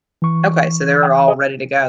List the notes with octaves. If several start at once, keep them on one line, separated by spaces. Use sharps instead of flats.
E3 C#6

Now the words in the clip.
Okay, so they're all ready to go.